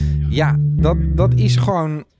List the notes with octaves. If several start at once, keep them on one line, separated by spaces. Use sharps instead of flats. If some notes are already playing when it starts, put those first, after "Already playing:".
Already playing: D2
D3
C#2 E3
B2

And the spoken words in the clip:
Ja, dat, dat is gewoon